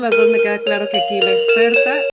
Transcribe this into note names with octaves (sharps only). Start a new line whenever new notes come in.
A#4 D#7
A#4
C#5 F7
F5 F#7
A#4 F7
A#4 E7
F7
C#5 E7